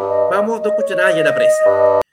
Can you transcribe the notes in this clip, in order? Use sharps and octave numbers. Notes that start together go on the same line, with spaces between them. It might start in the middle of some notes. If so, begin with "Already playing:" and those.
Already playing: G2
D#5
D#5
D#5
C#5
D#5
G2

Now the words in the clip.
vamos dos cucharadas y a la presa.